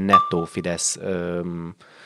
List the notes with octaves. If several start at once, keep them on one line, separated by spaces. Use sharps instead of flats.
D6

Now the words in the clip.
nettó Fidesz ö,